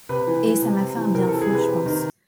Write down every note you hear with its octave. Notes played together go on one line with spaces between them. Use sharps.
C3 B4
E3
E3
C3
C3
E3
C3 A#4
E3 A4
G#4
C3 B4
C3
D#3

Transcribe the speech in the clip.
Et ça m'a fait un bien fou, je pense.